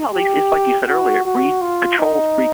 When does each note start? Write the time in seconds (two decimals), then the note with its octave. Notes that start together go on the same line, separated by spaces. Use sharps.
0.13 G4
0.88 F#4
1.25 F#4
1.61 F4
1.99 D#4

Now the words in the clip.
how these? It's like you said earlier, breed controls breed